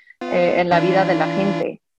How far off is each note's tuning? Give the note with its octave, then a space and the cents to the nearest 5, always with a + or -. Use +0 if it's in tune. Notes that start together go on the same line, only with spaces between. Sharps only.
B3 +30 F4 +0
E3 +0 D4 -25 F4 -30